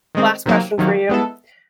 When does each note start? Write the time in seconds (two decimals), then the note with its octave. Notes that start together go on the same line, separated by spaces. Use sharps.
0.15 D#3 G#3 C4
0.46 C3 D#3 F#3 A#3
0.78 C3 D#3 F#3 A#3
1.09 G#3 B3 E4 A4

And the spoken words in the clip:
last question for you.